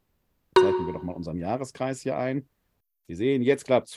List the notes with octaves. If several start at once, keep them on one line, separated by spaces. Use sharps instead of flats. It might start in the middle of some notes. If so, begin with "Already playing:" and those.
F#4 A#5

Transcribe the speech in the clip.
Zeichnen wir doch mal unseren Jahreskreis hier ein. Sie sehen, jetzt klappt es.